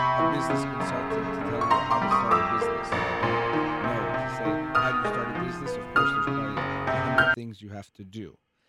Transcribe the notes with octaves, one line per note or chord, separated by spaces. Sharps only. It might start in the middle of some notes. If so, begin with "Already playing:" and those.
Already playing: C3 B5 C#6
E3
C#3
F#2
A3
G2
C#6
C3 A#5 C6
C6 D6
G3
C#6 D#6
F2 D6 E6
A#3
A#1
A#2
D#3
C3
C3
D#3
B2 D#6 F6
G#3
F3
B3
C#3 D#6 F6
C#3
F#1
C3
F6 G6